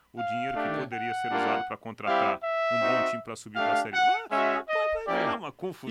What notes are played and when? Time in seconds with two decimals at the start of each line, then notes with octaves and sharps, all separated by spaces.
0.18 F5
0.55 A3 D4 G4
0.92 F#5
1.30 G3 A#3 D4 F4
2.05 G3 C4 E4 G4 F5
2.43 E5
2.81 C4 D#4 F#4
3.55 A3 D4 G4 F5
3.93 F#5
4.30 G#3 C#4 F#4 E5
4.69 D#5
5.06 A#3 C#4 E4 G4 D5